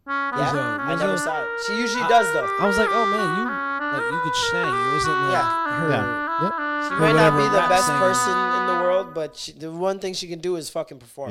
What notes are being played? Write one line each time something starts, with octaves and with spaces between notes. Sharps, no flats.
C#4
B3
D4
C#4
D4
B4
A#4
A#4
B4
A#4
G4
A#4
G4
F#4
B3
C#4
D4
A#4
B4
A#4
F#4
G4
F#4
E4
D4
D4
E4
E4
D4
C#4
B3
C#4
B3